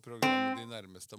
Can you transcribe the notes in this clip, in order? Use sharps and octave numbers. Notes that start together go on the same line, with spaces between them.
C4